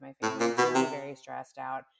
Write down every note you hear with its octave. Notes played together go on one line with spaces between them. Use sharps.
A2
A#2
B2
C3